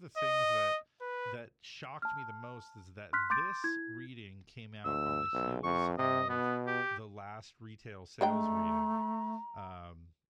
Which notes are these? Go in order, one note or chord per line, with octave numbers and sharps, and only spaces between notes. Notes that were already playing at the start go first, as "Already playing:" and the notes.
D#5
B4
A5 F6
C6 F6 F#6 B6
C6 D6 G6 A6 D7
E4 G#6
D2 E6
B1
F2 C#6
C3 D#5
B2 B3
G4
G#3 A3 D4 G5 A#5